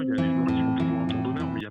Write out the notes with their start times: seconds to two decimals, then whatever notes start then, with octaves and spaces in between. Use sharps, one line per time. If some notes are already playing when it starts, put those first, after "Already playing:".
Already playing: C4
0.18 E3
0.48 A2
0.80 E3
1.09 A2
1.40 E3